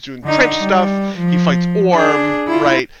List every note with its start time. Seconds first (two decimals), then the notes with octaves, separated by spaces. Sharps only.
0.24 D3 D#4
0.63 G3
1.18 F3
1.93 D4 G#4
2.47 E4 F4